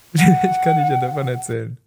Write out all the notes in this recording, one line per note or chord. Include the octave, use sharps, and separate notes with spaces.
F#5